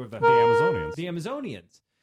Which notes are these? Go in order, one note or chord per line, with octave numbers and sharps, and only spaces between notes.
A#4